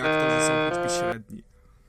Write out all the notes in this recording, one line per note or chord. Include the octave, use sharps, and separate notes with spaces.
D#3
F3